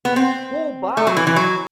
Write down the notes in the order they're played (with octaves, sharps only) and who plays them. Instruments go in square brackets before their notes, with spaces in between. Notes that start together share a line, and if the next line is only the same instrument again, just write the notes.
[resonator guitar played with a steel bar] B3
C4
A3
F#3
E3
E3
F#3